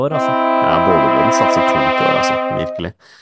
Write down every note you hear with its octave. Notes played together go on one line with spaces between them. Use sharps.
C4 E4 D#5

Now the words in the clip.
år, altså. Ja, Bodø-Glimt satser tungt i år, altså. Virkelig.